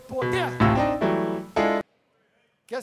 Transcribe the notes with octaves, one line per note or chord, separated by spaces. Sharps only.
B2
A1 D2 A2 C3 F4 E6
C4 D4 D#4
E3 F#3 G3 A3 E4
G#3 D4 E4 F4 G#4 A4